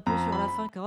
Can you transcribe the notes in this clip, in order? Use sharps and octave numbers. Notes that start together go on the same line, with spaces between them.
F2 A#5
B5
B5